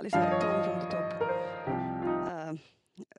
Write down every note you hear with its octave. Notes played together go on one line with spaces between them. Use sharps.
G2 F3 F5
D#5
C#5
D#5
D#5
D#5
A#4
C5
C2 C3 F3 G4
F4
D#4